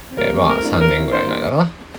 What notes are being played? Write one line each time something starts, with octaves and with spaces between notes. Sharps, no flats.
C4
G3 A#3 A#4
A3 C4
A3 C4 A#4
E4
A#3 D4
A#4
C4 E4
A#3 D4 C5
G3 A#3